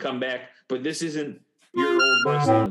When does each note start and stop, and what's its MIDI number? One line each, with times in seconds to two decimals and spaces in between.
1.76 1.99 65
1.99 2.20 89
2.24 2.43 50
2.45 2.64 45
2.45 2.64 60